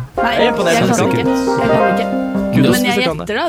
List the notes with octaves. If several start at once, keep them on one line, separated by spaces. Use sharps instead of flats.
G4 C5 F5
A#3 A#4 D#5
G4 C5
A#3
C4 A#4
C4 A#4
G4 A#4
G4 C5
G4 A#4 D#5
C5 F5
G3
C4
G3
G3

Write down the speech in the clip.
Nei, Jeg er jeg, kan ikke. Jeg kan ikke. Kudos Men jeg gjetter, da.